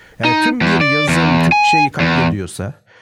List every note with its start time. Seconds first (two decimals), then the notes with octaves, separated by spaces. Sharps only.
0.25 D#4
0.61 E2
0.81 D5
1.08 E2
1.52 G#5
2.00 E2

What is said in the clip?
yani tüm bir yazım Türkçeyi katlediyorsa